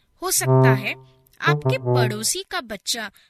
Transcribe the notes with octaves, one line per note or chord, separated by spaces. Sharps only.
C3
D3
C3
B2